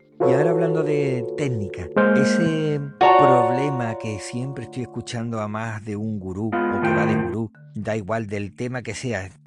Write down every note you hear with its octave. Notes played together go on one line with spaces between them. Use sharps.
F4 F#4 A4 B4 C#5
G#3 A#3 C5 F6 G6
F4 F#4 C#5 D5 A5 A#5
G#3 B3 F4
A2 D#3 A3 F4 C5 G5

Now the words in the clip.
Y ahora hablando de técnica, ese problema que siempre estoy escuchando a más de un gurú o que va de gurú, da igual del tema que sea,